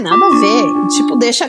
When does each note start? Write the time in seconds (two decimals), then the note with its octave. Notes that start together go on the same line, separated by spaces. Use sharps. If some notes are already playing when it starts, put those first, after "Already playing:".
0.11 F4 D6
0.31 D4 C#6
0.53 D4
0.75 D4
0.96 D4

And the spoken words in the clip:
nada a ver, e tipo, deixa